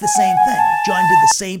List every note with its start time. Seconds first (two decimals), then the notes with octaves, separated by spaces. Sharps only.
0.03 G#5
0.15 F#5
0.37 G#5
0.59 A5